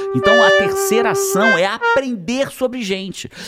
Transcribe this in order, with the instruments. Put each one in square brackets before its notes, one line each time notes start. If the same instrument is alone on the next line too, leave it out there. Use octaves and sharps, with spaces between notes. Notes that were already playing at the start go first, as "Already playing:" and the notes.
Already playing: [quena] G4
[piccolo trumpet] D5
C5
A#4